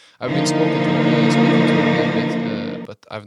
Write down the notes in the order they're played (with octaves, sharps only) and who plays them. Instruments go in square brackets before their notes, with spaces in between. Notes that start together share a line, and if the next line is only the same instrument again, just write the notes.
[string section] D3 E3 F3 A#3 D#4